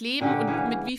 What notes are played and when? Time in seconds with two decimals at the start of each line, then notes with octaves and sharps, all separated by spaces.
0.21 A#2 D3 C#4 G4
0.47 C#3 E3 B3